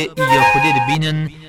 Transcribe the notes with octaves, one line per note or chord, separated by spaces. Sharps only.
C5
A#5
G#5